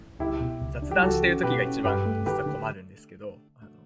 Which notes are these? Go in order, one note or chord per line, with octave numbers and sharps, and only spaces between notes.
C#2 E4 G4
B2
C#2
D4
G4
C#2 F#4 A4
C#4
B2 G4 B4
C#4
G2 G4 B4
A3
D3 G4 B4
D3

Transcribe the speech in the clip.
あの雑談してる時が一番実は困るんですけどあの